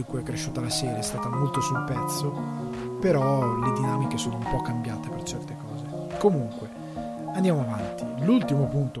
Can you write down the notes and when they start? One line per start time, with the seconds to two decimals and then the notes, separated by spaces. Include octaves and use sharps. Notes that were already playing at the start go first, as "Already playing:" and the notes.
Already playing: F5 G#5
0.08 D#3
0.29 D#3
0.50 D#3
0.71 D#3 D#5 F#5
0.86 D#5 F#5
0.92 G#3
1.02 D#5
1.12 G#3
1.18 A#5 D6
1.33 F3 B5 D#6
1.54 D3 B5 D#6
1.75 D3 D6 F6
1.96 F3 B5 D#6
2.17 D3
2.37 A#3
2.59 B2
2.80 B2
3.00 G#3
3.21 G#3 A#5 D6
3.42 B2 B5 D#6
3.62 G#3 A#5 D6
3.83 D#3 G#5 B5
4.04 A#3
4.25 F#3
4.45 D#3 F#5 A#5
4.67 A#3
4.88 D#3
5.09 F3
5.30 D3
5.50 D3
5.71 D3
5.92 F3 D#5
6.13 F3 D5 F5
6.34 A#3
6.54 A#3
6.76 D#3
6.96 A#3 D5 F5
7.17 D#3
7.27 F5 G#5
7.38 A#3
7.58 A#3 D#5
7.79 F3 D5 F5
8.00 A#3 D#5
8.21 F3 D#5
8.42 A#3 D5 F5
8.63 D3 D#5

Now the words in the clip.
in cui è cresciuta la serie, è stata molto sul pezzo, però le dinamiche sono un po' cambiate per certe cose. Comunque, andiamo avanti. L'ultimo punto,